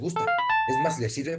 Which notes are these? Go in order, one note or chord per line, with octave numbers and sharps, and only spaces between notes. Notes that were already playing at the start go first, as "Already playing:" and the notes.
A4
F5
B5
A5